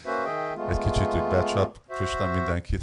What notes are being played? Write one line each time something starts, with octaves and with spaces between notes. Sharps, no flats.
A#3 C#4 F#4 B4 C5 E5
D#3 G#4 D#5 E5 G5
G#3 A3 B3 F4
F#4 C5 E5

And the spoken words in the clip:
egy kicsit úgy becsap Krishna mindenkit.